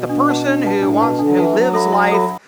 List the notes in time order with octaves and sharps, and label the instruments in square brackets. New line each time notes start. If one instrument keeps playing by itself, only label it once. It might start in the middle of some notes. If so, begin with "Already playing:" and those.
Already playing: [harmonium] B2
[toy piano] D4
B4 F#5 A5
D4
B4 F#5 A5
[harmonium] B2
[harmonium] A2 [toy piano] D4
[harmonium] B2 [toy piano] B4 F#5 A5
[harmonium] D3 [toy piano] D4
[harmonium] F#3
[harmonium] E3 [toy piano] B4 F#5 A5
[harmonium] A3
[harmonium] F#3 [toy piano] E4
[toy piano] A4 E5 B5
E4
A4 E5 B5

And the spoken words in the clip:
the person who, wants, who lives life